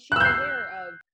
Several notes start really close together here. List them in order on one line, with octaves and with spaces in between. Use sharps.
F#6 E6 G6 C7